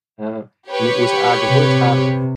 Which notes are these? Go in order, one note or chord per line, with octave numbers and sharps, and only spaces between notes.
G4 B4 C#5
C3